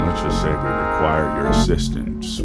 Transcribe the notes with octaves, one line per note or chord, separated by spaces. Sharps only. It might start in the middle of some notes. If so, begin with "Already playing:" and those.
Already playing: C4 D#4 G#4 A4
G#4 A#4
A3 D4 F4 G#4 A4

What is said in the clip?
let's just say we require your assistance